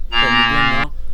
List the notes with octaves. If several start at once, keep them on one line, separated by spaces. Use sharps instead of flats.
A#2 A#3 A#5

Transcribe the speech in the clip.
permitiendo